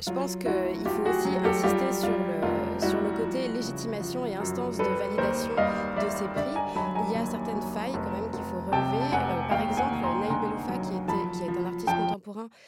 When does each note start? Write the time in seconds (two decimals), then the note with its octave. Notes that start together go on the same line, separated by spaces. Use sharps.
0.07 F#3 F4
0.45 D2 E4 F#4
0.85 D2 F4 G4
1.05 F#4 G#4
1.25 F#3
1.45 G4 A4
1.63 G3 F4 G4
2.03 G3 F4
2.43 F1 F4
2.82 G3 E4 F#4
3.21 F3
3.61 C#3
4.00 F3
4.40 F#2
4.79 G3 A4 B4
5.18 D#2 A#4 C5
5.57 G3 D#5 F5
5.96 G3 D5 E5
6.36 D3 D5 E5
6.56 G#5 A#5
6.75 F#3 A5 B5
6.95 G#5 A#5
7.15 D#2
7.55 F#3
7.94 F1
8.34 F1
8.72 C3 G5 A5
9.01 A5
9.12 F1 F#5 G#5
9.51 D#2 F5 G5
9.77 F#5 G#5
9.90 D#2
10.04 A#5 C6
10.30 D3 A#5 C6
10.69 F#3
11.08 F3 A5 B5
11.48 F3
11.87 F3 G5 A5